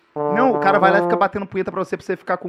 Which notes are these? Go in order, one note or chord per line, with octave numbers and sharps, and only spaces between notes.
D3
D3
F3